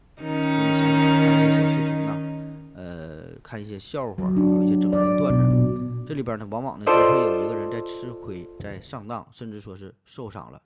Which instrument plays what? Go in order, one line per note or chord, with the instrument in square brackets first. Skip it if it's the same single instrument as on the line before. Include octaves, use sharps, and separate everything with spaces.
[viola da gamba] D#3 C#4 D#4
[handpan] F#3
D4
D5
B2
A#2
[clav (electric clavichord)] F4 A4 C5 D5 D#5